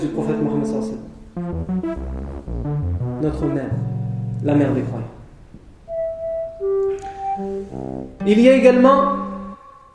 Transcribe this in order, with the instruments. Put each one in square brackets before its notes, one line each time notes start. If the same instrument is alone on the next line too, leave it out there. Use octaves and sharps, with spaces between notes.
[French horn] A3
[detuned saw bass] F3
E2
F#3
E4
C2
C#2
A#1
D3
F2
B2
C2
E4
[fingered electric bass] A#2 C#3 F#3
[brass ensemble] E5
G4
G5
G3
C2
[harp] G3